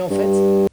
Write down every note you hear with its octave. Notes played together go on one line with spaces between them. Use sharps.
G2